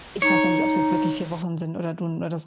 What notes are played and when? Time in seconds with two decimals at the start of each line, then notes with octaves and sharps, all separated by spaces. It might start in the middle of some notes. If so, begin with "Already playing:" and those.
0.22 D#4 C#5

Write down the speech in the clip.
ich weiß ja nicht, ob es jetzt wirklich vier Wochen sind oder du nur das